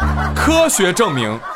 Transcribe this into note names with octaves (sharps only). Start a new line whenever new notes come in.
D2